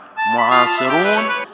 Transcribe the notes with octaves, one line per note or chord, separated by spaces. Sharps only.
A5
B5
F4
A5
E5
G4
B4
C#5
B4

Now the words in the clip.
المعاصرون